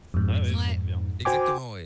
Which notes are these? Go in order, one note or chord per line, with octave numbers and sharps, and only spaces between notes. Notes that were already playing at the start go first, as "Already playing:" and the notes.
F2 G#2
F#4 C5 G5 G#5 D6